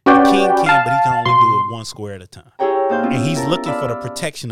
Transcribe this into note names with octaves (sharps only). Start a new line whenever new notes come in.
C#4 F#4 G4 B4 D5 G5
F5 A5
B2 C6
E4 G4 G#4 C#5 G5 A#5
A#2 D#4 C5 F5 G6
B3 C#4 E4 F4
E4 A#4 A5
D5 F5 A5 B5 E6